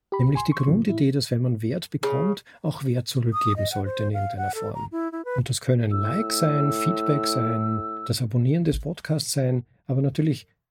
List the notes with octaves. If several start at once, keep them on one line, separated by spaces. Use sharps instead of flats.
G4 B5
A#1 G#5 C6
C6 C#6
E2 G#2 C3 F3
A2 E4
C#3
D#6
D#5
F#5
C5
F5
F#5
A4
A#5
E4
E4
B4
A2 E6